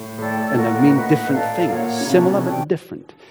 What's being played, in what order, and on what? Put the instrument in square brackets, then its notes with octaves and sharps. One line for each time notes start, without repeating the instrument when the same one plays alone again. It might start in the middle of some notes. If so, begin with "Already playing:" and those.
Already playing: [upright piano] A2
[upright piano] A2 [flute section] A4 D5 G5
[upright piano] A2
[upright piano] A#2 [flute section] F#4 A#4 D#5 F#5
[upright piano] A2
[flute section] B4 D#5 F#5
A4 D5 F5 A#5
[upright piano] A#2 [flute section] A#4 C#5 F#5 A#5
[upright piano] C#3
[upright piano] C3 [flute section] C#4 F#4 A4
[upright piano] B2
C3
B2
[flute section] A4 D5 G5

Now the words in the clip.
And they mean different things, similar but different.